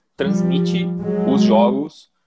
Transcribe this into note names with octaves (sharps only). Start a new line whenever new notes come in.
F3 G3
F#3 G#3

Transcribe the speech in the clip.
transmite os jogos